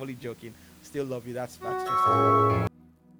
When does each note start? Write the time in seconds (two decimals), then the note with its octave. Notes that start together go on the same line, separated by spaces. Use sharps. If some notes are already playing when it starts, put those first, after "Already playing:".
1.61 F#4
1.86 C#5 E5 C#6
2.06 C#2 F#2 A2 C#3
2.49 F2 F4 D7